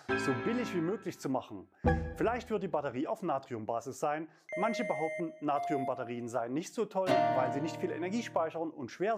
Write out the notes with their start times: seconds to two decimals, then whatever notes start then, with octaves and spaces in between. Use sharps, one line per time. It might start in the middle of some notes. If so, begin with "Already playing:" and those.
0.09 A1 G4 E6 G6 G#6 D#7
1.84 G1 D#2 E3 G5 G#6
4.49 D#5 C7
5.56 F5
7.07 A#2 D#3 D4 D#4 D#5 F5